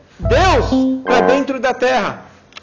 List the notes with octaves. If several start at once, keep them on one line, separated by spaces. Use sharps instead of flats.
A#1 G2 E5
C4
F#2 A5 C6 G6